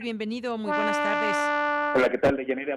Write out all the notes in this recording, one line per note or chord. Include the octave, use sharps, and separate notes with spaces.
D4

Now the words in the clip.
Bienvenido, muy buenas tardes. Hola, ¿qué tal, Deyanira?